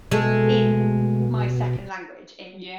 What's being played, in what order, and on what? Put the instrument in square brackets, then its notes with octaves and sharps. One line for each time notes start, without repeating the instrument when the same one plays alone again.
[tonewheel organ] B2 [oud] G#3 A3